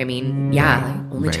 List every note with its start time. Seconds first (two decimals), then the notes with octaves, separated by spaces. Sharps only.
0.19 C#3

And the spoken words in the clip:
I mean, yeah, like, only Right.